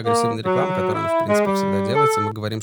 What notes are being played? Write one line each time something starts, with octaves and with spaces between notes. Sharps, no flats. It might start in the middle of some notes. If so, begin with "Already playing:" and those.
A#3
F#3
E4
G#3
G3
A4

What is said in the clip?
агрессивная реклама, которая, она, в принципе, всегда делается. Мы говорим